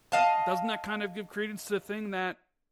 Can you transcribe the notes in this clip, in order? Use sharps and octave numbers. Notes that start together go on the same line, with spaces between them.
D#5 F5 A5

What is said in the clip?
doesn't that kind of give credence to the thing that